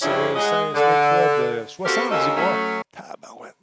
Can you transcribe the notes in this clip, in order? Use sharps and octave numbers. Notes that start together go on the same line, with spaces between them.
G2 C#3 F3 C#4 D4 E4
G#3 D#5 F#5
D3
A#3 C4 F#4 G4 A4 A#4
D#2 A#3 C#4 D#4 F4 A4
F#3 A3 C#4